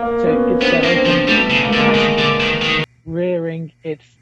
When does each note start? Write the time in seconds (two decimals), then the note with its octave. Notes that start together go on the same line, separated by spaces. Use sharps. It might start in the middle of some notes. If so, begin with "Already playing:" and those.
Already playing: A#3
0.27 B3 C#4
0.60 B3 C4 D4
0.71 D4
0.78 B3 C#4
0.84 A#3
0.94 C4 D4
1.06 F3
1.28 G3 A3 B3
1.50 C#3
1.62 A#3
1.69 A3
1.73 D3
1.76 G#3 A#3
1.95 D#3
2.18 D3
2.40 D#3
2.62 D#3